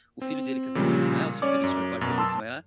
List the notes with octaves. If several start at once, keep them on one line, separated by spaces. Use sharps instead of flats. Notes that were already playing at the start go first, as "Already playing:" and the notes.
C4
A#2 C#3 F3 G3 G#3
C#4 C#5 D5 D6
F#2
F#2 B2
A5 C6 E6